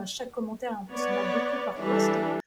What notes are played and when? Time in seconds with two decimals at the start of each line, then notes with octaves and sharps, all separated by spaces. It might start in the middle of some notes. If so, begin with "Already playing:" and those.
0.90 B3 C#5 D5
1.80 E3 G3 D4 A4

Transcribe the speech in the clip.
à chaque commentaire, et en plus on a beaucoup par poste.